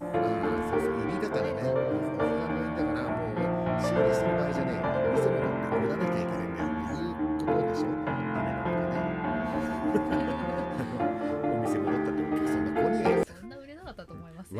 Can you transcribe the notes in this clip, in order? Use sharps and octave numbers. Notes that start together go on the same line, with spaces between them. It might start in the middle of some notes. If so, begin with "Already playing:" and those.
Already playing: A1 F3 D4
A1 F4 A4
D#2 F4 A4
D#2 G4 A#4
D#3
G1 A4 C5
C3 C5
A#4 D5
D#3
D#2 A#4 D5
D#2
D#3
A#1
F3
A#1
D5
C2 A4 C5
F3
C2
F1 D5
C5
A#4
C3 A4 C5
F1
A1 G4 A#4
F3
A1
D#2
D#2
D#3
F1 F4 A4
D#3
F1
C2
F3
C2
D#2
D#2
D#3
D#2
F3
D#2
A1 D4 F4
D4
D3
D4 F4
A1
D#4 G4
D2 D#4 G4
D#3
D#4 G4
D2
D2 F4 A4
F3 G4 A#4